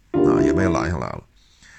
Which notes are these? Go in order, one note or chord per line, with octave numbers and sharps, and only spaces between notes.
G2 D3 G3 A#3 F4
E4
E4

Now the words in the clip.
啊，也被拦下来了。